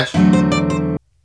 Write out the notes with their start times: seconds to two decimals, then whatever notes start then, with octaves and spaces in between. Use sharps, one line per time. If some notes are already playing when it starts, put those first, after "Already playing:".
0.14 E2 D3 F#3 A3 C4 E4
0.33 C5
0.52 D5
0.70 C5